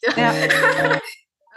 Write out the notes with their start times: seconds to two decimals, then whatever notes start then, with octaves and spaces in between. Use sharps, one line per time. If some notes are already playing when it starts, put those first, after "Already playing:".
0.17 D#3 C#4
0.48 D#3 C#4
0.78 D#3 C#4 F5